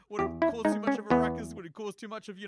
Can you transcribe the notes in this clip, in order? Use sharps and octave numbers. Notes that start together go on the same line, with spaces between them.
E2 G4
E4
G#3 D#4
C#4
E2 B3